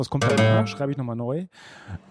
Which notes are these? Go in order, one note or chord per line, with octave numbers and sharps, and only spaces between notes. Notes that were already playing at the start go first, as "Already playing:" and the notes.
A#2
C#3
A2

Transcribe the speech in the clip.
Was kommt danach? Schreibe ich nochmal neu?